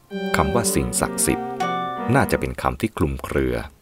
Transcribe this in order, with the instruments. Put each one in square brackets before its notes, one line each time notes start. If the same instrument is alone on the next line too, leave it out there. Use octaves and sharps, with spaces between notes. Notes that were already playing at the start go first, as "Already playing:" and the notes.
[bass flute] F#3 [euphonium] G3 [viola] G5
[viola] D3 B3
[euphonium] C3 [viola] A#3 G4
[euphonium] C3 [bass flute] F#5
[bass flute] F3 [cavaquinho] F#4 D5
[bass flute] G3 [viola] A#3 B3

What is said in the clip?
คำว่าสิ่งศักดิ์สิทธิ์น่าจะเป็นคำที่คลุมเครือ